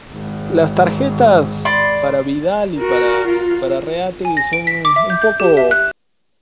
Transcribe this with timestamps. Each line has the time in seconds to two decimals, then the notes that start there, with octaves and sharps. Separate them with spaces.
0.13 G#1
1.65 D5 B5 C6
2.79 F#4 A#4
3.28 F4
4.25 G#5
4.37 A#6
4.53 D7
4.67 B6
4.85 D6
4.96 E5
5.10 G6
5.22 G6
5.40 G4
5.57 E5
5.71 F#6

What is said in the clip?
Las tarjetas para Vidal y para, para Reate son un poco...